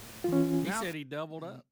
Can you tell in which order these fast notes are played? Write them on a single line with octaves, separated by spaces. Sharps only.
F4 E3 C#4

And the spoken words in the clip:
Yeah, it is. He Now- said he doubled up.